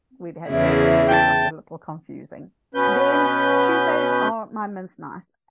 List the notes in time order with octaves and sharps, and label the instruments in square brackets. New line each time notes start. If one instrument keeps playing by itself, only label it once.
[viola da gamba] E2 C#3 E4
[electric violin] G5 A5
[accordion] B2 B3 C#4 B4 G6